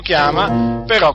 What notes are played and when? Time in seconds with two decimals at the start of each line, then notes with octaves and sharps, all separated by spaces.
0.18 F3
0.25 E3
0.33 D#3
0.40 E3
0.48 A#2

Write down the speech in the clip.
chiama, però